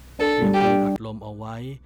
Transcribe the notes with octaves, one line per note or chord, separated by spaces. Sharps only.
D4 A4
G3
G4
D4